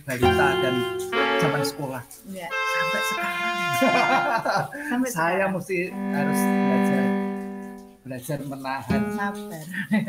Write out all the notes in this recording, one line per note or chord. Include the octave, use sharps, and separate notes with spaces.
F2 A2 F4 F#4 G5
A#3 C#4 A4
A4 C5
F4
G3 B3
G#3